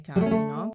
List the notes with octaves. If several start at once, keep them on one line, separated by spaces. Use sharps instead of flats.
G3
A3
C#4
A3